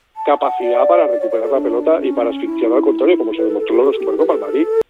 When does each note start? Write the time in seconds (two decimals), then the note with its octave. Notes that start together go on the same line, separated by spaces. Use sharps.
0.17 A5
0.40 F#5
0.62 D5
1.08 D5
1.20 C#5
1.30 C#5
1.43 A4
1.55 D4
2.00 C#4
2.45 E4
3.37 B4
3.48 A4
3.59 A4
3.71 G4
3.83 G4
3.91 A4
3.99 G4
4.18 B4
4.28 A4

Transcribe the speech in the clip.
capacidad para recuperar la pelota y para asfixiar al contrario, como se demostró en la Supercopa, el Madrid